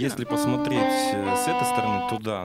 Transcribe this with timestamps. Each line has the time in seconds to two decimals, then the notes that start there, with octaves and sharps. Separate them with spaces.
0.26 D4
0.74 C4
1.23 B3